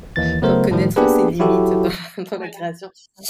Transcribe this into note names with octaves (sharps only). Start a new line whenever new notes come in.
D#2 E3 A6
C#3 F#3 A3 B3 A#4 C5
A2 D#3 F3 G3
A#3 B3 D4 G4 G#4 B4
F#3 E4 F#4 G4 A4